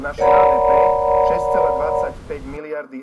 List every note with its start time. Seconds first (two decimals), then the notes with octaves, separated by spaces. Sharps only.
0.18 A#4 C#5 D5 F#5 A#5 B5